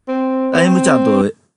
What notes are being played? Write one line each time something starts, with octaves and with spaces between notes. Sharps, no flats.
C4
C4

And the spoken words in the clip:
M ちゃんと、